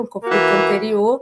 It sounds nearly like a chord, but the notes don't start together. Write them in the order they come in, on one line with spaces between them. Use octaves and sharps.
A#3 F#4 E3